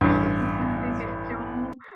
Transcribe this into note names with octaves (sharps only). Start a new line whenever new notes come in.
A1 G2